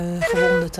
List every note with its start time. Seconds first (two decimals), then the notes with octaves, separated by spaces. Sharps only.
0.21 E5
0.28 A#4
0.35 B4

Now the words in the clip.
gewonden te